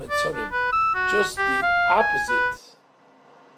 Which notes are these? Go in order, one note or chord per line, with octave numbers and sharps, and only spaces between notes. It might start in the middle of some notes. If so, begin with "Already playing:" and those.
D5
D4
B4
E6
F#4
G4
F5
G#5
B4